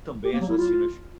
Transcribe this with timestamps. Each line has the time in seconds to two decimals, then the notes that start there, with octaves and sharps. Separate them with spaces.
0.24 G4
0.33 A#3
0.41 F#3
0.49 E4
0.57 F4